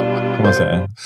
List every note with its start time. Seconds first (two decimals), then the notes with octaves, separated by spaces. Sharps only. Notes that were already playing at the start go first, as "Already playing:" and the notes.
Already playing: B2 G3 D4 F4 D5
0.44 C5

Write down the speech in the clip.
Kan man säga.